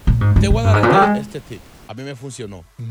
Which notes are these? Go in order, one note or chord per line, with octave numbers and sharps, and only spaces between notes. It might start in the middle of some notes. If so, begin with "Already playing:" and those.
A#2
G#2
G#2
A#2
G2
G#2
A#2
G3
G#3